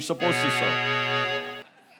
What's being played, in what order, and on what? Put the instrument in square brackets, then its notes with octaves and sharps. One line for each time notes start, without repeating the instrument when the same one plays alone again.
[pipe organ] B2 B3 G#4 C#5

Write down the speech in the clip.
supposed to sow.